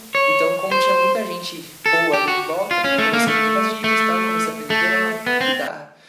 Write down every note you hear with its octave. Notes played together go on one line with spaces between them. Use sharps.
C#5
C5
A4
G4
F#4
F4
C#4
A3
A#3
A3
A3
A3
B3
C4